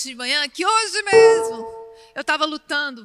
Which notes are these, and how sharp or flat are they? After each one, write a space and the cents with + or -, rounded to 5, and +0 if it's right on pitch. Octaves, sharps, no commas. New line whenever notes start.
A4 +45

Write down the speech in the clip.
de manhã que hoje mesmo eu estava lutando,